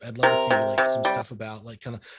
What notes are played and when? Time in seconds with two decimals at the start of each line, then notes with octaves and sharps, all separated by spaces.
0.23 C3 A#4
0.50 C3
0.78 C3
1.05 G3